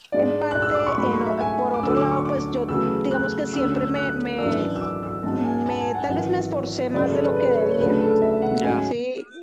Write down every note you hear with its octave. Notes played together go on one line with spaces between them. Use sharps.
G#2 G#3 D4 D5
F#6
E6
D6
C#6
G#2 F#3 A3 B5
C#6
E5
G#5
D6
D2 D3 F#3 A3 E6
D6
C#6
D6
E2 C#3 F#3 A3 E6
F#6
D2 D3 F#3 C#4 E6
E6
F#6
G#1 F#2 E3 B3 D4 E6
E6
D6
E6
G#2 F#3 C#4 A5
G#5
A5
G#5
F#5
G#1 F#2 E3
G#1 F#2 C#3 G#3 D5
A4
B4
B4
C#5
C#5
D2 C#3 F#3 A3 D4 B4
A4
E5
F#5
G#2 F#3 C#4 G#5